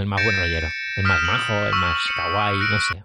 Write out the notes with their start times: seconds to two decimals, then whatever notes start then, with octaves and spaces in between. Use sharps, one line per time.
0.17 G6 A6 A#6 C#7 D7 E7
1.05 D#6 F6 B6 E7
1.25 F#7
1.73 C#6 E6
2.08 C#7
2.60 F#6 A#6 C#7 D7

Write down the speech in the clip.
El más buen rollero. El más majo, el más kawaii, no sé.